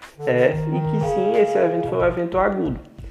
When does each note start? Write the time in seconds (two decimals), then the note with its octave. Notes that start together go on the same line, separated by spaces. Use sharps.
0.18 D3
0.46 D#3
0.74 D#3
1.02 C#3
1.87 B2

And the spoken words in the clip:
é, e que sim, esse evento foi um evento agudo.